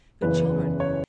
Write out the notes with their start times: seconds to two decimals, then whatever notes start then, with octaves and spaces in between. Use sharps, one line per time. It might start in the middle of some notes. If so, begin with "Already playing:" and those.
0.22 F#1 E2 C#3 E3 B4
0.80 C#5